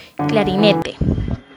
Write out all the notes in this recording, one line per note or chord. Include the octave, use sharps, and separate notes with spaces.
D3
E3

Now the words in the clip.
clarinete.